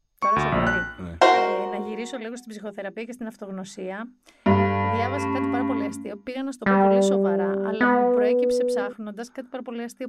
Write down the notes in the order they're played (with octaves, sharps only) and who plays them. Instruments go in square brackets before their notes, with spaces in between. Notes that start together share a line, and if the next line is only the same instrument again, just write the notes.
[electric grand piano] C#6
D2
A#1
F#6
[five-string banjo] F#4 A#4 C5
[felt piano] G2 [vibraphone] A4 F5
[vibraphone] A3 C#4
[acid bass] G3
B3